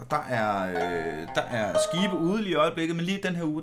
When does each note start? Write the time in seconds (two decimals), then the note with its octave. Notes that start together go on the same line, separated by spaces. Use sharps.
0.10 C3
0.33 C3
0.57 C3
0.75 F#5
0.81 C3 F5
1.05 C3
1.28 C3
1.51 A3
1.74 A3 D#5
1.97 A3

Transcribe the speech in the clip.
Og der er, øh, der er skibe ude i øjeblikket, men lige den her uge,